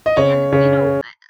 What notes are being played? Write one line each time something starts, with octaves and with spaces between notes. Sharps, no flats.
D#5
C#3 C#5
C#3 C#5